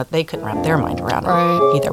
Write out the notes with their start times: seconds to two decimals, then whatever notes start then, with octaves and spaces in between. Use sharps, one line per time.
0.35 E3 E4 A#4
0.53 F2 A#2 D4
1.29 F4 B4 D6
1.57 C3 G#4 C#5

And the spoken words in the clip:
it; they couldn't wrap their mind around it Right. either.